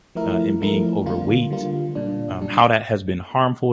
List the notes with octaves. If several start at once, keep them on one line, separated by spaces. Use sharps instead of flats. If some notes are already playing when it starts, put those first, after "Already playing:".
F3 A3 E4 A#4
F3 A3 E4 A#4
D3 G3 A#3 F4
D3 G3 A#3 F4
A#2 G3 D4
A#2 G3 D4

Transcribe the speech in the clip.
uh, and being overweight, um, how that has been harmful.